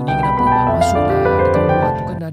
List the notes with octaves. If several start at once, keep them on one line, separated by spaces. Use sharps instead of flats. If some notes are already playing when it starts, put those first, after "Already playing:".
Already playing: B2 B3
C2 G5
B5
B2 B3 B5
G5
A5
F2 E5
F5
D3 F3 D5
G4
F2 B4
C5
D3 F3 D5
G5
F1 A5